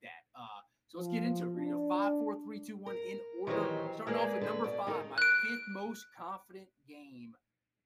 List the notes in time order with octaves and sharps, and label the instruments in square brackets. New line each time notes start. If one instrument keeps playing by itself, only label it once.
[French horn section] F3
D4
[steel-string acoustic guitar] A#4
D#3 E3 F#3 D#4 G4 C5
G#3 A#3 G#4 A4 B4 D5
D3 B4
B2 D5
D#3 D#4 A4 A#4
[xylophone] F#6 D7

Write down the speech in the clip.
that. Uh, so let's get into it. We're to go five, four, three, two, one in order. Starting off with number five, my fifth most confident game